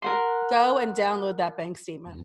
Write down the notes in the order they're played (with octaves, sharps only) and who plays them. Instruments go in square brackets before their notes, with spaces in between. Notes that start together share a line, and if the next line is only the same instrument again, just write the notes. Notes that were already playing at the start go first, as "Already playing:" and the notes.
[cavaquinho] A#4 F#5 C6